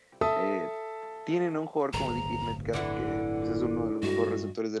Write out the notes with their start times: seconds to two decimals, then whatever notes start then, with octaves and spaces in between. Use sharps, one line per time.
0.21 A4 E5 A5 D#6
1.93 D1 G1 C#3 A#5
2.73 D3 E3 E4 F#5
4.03 G2 G#3 F#4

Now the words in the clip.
Eh, tienen un jugador como Dickie Metcalf, que pues, es uno de los mejores receptores de